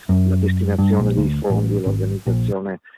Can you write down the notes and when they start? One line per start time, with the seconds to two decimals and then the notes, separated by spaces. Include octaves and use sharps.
0.09 F#2
0.79 G2
1.00 A#1
1.17 D2
1.50 A1
1.86 G#1
2.27 A#1